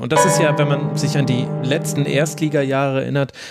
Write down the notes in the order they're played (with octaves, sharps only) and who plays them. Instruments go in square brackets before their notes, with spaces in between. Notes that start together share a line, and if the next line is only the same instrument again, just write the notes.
[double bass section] D3 G3 G#3 [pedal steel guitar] D#3 [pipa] C#4 B4 C#5 [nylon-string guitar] D5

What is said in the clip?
Und das ist ja, wenn man sich an die letzten Erstliga-Jahre erinnert,